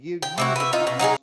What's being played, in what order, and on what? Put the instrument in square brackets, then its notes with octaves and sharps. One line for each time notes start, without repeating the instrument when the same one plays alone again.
[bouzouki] G5
C3 E4 F#4
B4 E5
D#4 F4
B2
F#3 D#4 F#4 G#4